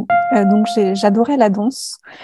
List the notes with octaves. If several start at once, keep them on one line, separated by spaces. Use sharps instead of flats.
F5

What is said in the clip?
euh, donc j'adorais la danse.